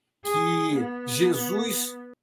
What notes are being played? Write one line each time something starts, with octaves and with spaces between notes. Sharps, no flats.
G#4
B3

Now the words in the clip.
que Jesus,